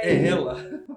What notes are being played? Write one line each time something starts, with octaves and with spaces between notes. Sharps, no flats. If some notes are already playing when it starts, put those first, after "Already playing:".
C#2 C#3 E3 G3 F#4